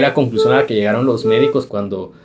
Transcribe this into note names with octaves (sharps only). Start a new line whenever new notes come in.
A4
A4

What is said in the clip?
la conclusión a la que llegaron los médicos cuando,